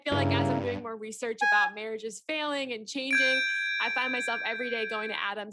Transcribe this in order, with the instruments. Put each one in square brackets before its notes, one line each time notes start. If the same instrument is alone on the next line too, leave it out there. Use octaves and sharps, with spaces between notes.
[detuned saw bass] G2 [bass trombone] C#3 [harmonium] A#3 E4 A#4
[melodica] G#5
[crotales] G6 G#6 D7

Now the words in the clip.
feel like as I'm doing more research about marriages failing and changing, I find myself every day going to Adam